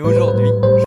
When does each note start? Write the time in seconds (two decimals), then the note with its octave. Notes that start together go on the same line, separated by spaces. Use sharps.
0.04 A2 G3 B4
0.16 C5
0.28 B4
0.33 A2 G3
0.63 A2 G3 C5